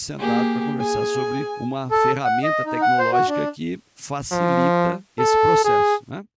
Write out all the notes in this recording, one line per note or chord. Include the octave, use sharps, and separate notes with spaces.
A#3 G4 G#4
G#4 G#5
A4
F#5
D#5
D#4
F#5
C5
F#4
D4
F3
A4
G#4